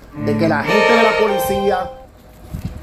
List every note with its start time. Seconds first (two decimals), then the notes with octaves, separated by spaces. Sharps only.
0.13 A2 D3
0.65 A4 A#4 C5 D5 D#5
1.26 C5 G5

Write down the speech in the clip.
de que la gente de la policía